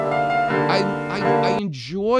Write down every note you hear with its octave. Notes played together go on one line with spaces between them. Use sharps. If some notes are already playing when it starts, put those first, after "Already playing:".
Already playing: D3 G3 A#3 D5 E5
F5
F5
D3 G3 A#3
D3 G3 A#3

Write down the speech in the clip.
I, I i enjoy